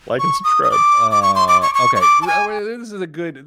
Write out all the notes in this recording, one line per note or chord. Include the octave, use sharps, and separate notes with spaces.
C#6
D#6
D#6
D6
D6
C#6
C6
D6
C#6
C#6
C#6
D6
A5
G#5